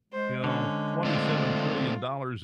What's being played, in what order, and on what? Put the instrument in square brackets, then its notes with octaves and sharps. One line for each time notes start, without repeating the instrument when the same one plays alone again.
[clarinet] G#3 [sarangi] C5
[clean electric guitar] D3 [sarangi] C#4
[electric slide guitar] A3 C4 D4 [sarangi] F4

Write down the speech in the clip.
you know, twenty-seven trillion dollars